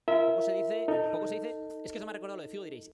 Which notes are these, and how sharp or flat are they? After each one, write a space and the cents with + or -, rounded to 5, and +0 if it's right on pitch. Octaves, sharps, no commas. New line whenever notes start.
F4 -45 A#4 +0 E5 -20
D#4 +0 A4 +25